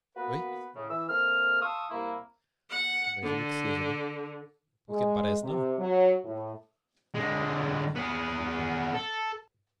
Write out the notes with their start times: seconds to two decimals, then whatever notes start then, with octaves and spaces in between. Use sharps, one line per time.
0.17 A#3 B3 F#4 B4
0.76 A2 C#3
0.90 E3 E6
1.09 A3 A#3 C4 F6
1.62 F5 A5 C6 C#6 D#6 E6
1.91 C2 A#3 E4
2.70 F#5
3.23 D3
4.90 G#3
5.43 C3
5.79 F#3
6.24 A2
7.15 D3 G#3
7.96 B3 G#4
8.95 A4